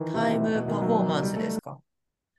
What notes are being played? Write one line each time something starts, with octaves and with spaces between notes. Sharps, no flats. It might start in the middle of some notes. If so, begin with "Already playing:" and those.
Already playing: D#3 E3
C3
B2
A2
B2
D#3
F#3
G3
A3